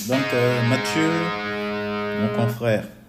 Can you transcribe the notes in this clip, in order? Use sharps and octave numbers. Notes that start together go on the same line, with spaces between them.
G#3 D#4